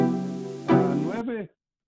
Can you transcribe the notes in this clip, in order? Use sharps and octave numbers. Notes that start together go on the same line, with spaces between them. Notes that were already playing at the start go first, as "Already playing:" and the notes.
Already playing: C#3 F#3 B3 E4 G4
C#3 F#3 B3 E4 G4